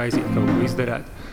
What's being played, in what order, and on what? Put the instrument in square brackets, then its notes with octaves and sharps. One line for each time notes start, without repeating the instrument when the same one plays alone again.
[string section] A2 F3 C4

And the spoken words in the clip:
aiziet, kaut ko izdarīt